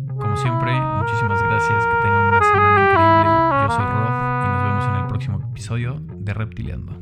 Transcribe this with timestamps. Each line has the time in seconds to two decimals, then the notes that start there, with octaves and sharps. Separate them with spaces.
0.18 G#4
0.46 E4
0.73 D#4
1.02 A#4
1.29 A#4
2.31 A#4
2.40 G#4
2.55 G4
2.59 G#4
2.77 G4
2.96 E4
3.24 E4
3.52 C#4
3.68 A#3
3.80 B3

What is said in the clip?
como siempre, muchísimas gracias, que tengan una semana increíble. Yo soy Rod y nos vemos en el próximo episodio de Reptiliando.